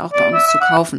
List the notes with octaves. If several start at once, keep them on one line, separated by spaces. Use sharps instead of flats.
D5
E5
E5
F#5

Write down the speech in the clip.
auch bei uns zu kaufen.